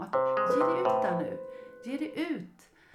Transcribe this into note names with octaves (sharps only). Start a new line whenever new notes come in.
C3 C5
G#3
B4
C3
A2 C5